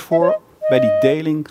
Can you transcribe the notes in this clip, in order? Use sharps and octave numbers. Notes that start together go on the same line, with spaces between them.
E5
C#5
D#5
D#5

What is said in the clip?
voor, bij die deling